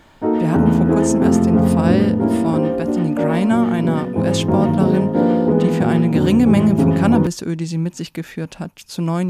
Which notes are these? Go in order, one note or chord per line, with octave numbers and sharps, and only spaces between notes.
A#3 D#4 F#4 A4
E2 C#3 E3 A3
A3 C4 E4 G#4
F2 C3 F3 A3
F2 C#3 F3 A3
A2 F#3 B3 D4
G3 A#3 C#4 E4
A#3 D4 G4 C5
A#3 D4 F#4
A#3 C#4 F#4 A#4 D5
A#2 F#3 A#3
C#3 F#3 B3
G#2 E3 G#3 C4
G2 D#3 F#3 A#3
G#3 C4 D#4 F#4
F3 A#3 D4 G4 B4
E3 G#3 B3
A#2 F#3 A#3
F2 D3 F#3
A2 E3 G3
F#2 C#3 E3 G#3 C4
D#3 F#3 B3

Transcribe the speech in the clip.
Wir hatten vor kurzem erst den Fall von Bethany Greiner, einer US-Sportlerin, die für eine geringe Menge von Cannabisöl, die sie mit sich geführt hat, zu neun